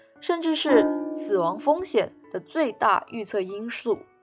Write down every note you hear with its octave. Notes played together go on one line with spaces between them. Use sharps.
D4 D#4 F4 C5 C#5 D#5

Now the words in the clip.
甚至是死亡风险的最大预测因素，